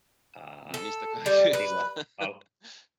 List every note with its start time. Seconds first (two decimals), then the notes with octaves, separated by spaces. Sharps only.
0.74 A4
1.26 G3
1.53 B4